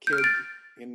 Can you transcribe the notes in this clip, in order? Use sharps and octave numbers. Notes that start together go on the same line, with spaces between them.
G6
F6
D7
A6